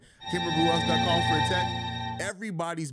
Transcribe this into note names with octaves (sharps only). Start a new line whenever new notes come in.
F2 A#2 G5 A5 A#6